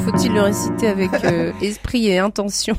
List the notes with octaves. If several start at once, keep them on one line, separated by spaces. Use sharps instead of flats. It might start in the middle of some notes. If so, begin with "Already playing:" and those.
Already playing: F#2 A#2
F#2 F3 A#3 D4 F4
A#2
F3 A#3 D4 F4
G#3